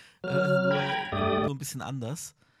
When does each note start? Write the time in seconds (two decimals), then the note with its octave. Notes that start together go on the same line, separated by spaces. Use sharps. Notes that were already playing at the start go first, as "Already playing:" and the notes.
0.24 F#3 F6
0.71 G5 A#5 B5 G#6
1.12 G2 A3 G4 D5 D#6